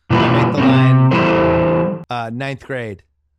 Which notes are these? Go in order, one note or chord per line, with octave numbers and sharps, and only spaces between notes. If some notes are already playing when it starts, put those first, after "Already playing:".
B2 E3 G3 A#3 F4 B4
C3 A#3 C4 C#4
C3
E3 G3 E4 A4 C5